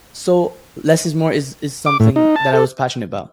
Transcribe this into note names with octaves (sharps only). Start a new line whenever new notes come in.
D6
A2
D#4
A5
A4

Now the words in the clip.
So less is more is is something that I was passionate about.